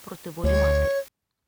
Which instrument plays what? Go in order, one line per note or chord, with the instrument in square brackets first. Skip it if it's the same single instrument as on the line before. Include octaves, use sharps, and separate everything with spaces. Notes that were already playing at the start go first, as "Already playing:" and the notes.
[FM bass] D2 [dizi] C#5